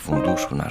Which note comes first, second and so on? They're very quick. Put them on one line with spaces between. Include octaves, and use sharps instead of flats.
D#4 C5 D#5 C#5 G5